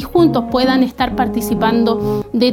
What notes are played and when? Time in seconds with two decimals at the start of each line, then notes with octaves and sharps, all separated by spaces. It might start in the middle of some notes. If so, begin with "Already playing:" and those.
0.18 C#3 A#3
0.64 G3 C#4
1.10 G2 G#3
1.56 F3 C4
2.03 C3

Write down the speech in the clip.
juntos puedan estar participando de